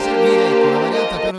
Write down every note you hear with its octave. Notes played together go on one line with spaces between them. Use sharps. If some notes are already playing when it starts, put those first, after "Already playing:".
Already playing: A#3 D4 G4 C5
A#3 F4 A4 D#5